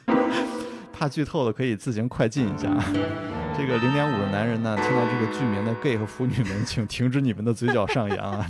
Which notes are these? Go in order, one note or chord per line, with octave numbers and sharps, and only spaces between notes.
A#3 C4 D#4 E4 G4 B4
D2
G2
E3
D#2 F3 A3 A#3 D4 A4
A5 A#5 D#6 E6 G6
C3 D#3 F3 G3 B3
G#2 A3 F#4 B4 A5 B6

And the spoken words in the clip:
怕剧透的可以自行快进一下啊。这个零点五的男人呢，听到这个剧名的 gay 和腐女们，请 停止你们的嘴角上扬啊！